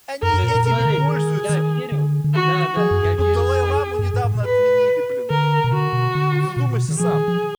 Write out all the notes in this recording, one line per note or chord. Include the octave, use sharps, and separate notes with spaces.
F#2 A#4
F#2
A#2
A#2
B2 A#4
B2
D3
D3
D#3 G#4
D#3
D3
D3
D#3 F#4
F3 G#4
F#2
F#2
F2 G#4
G#2
F#2
G#2
G#2
A#2
B4
D3 A#4
B2
D3 F#4
B2
D3
B2
A#2
B2
D#3
F3 G#4
D#3
F3